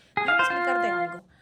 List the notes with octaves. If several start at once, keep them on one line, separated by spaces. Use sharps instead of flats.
G#4
F5
C5
F4